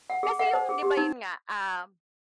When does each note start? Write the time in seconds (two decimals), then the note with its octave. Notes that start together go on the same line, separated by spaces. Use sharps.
0.10 F#5
0.23 G#4
0.39 F#5
0.53 C5
0.69 G#4
0.83 G4
0.97 D#4